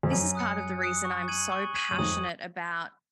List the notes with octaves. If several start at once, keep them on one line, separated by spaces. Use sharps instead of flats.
F2
F#2 G#5
D#6 F#6 C#7
G#5
D#6 F#6 C#7
C#6
G#6 D#7 F#7
C#6
G#6 D#7 F#7
F#2
F2 G#2 D#6